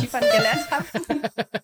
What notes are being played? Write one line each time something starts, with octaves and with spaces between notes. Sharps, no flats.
D5
E5
F5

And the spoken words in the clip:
Skifahren gelernt habe.